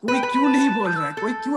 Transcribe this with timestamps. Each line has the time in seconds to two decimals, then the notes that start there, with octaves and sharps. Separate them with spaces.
0.08 B4
0.13 G5
0.23 B4 B5
0.33 B5
0.44 A5
0.86 G6
0.96 E6
1.17 A4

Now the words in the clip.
कोई क्यों नहीं बोल रहा है? कोई क्यों